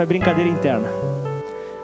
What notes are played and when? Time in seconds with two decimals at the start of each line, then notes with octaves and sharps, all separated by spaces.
0.21 G#2 F#3 G3 F4 G#4 E5
0.56 C#5
1.02 C#3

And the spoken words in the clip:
é brincadeira interna.